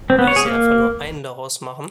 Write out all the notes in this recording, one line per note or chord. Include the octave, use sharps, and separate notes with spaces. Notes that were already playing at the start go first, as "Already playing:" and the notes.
C4
B3
C#5
G#4
A#3